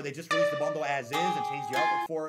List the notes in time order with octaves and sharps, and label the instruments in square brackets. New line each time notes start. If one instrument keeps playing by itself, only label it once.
[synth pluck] D5
[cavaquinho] G#4 G5 D6
F4 G#5